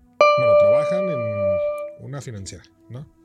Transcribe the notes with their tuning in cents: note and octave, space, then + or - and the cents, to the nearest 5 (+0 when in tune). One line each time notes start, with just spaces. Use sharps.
D5 +10